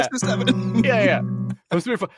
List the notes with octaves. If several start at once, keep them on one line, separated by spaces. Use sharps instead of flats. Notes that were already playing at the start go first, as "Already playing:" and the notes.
B2 F#3 G3